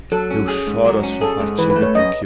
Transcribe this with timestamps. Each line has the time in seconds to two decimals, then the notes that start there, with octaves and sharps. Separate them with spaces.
0.12 F#3 A4
0.31 C#4
0.48 G#4
0.67 G#2
0.85 F#3
1.03 C#4
1.21 G#4 A4
1.40 G#2
1.58 E3 B4
1.70 B4
1.76 A3
1.82 C#5
1.95 F#2 D#5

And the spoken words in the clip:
eu choro a sua partida porque